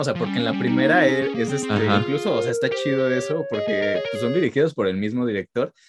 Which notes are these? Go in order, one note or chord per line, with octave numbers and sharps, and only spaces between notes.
F3
G3 C#4
A#3
G3
G3 D#4
A#3
C4
C#4 G#4
C#4
A#3
C4
C4
D#4
F4
A#4
G4 C5
C#5
G#4 D#5
G#4
A#4
G#4 C#5
A#4
G#4